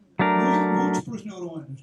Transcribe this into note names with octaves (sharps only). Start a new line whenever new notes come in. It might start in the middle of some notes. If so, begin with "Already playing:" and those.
F#3 A3 D4 A#4